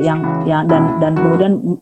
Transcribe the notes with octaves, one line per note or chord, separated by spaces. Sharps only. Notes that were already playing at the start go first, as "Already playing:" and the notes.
Already playing: F#4
C#2 C#3 E3
C#2 B2 E4
F#1 E3 F#4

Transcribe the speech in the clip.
yang yang dan dan kemudian